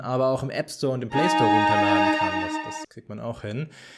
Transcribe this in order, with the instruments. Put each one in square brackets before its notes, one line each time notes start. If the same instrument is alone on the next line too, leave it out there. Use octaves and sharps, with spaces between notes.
[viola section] D#4 A#5 [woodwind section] G#5